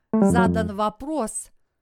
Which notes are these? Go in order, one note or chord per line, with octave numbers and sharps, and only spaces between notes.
A3
G3
F2
F#3
F2